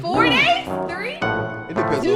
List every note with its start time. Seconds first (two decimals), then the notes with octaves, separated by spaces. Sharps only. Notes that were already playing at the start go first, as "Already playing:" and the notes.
0.14 C2 C3 E3 G3
0.67 F#2 D#3 F#3
1.22 A#1 A2 F3 F#5
1.76 A2 F3 A3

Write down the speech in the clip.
four ooh. days, three, it depends on Ooh.